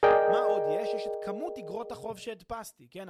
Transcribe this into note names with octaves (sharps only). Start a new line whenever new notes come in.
G#4 A#4 D5 D#5 G5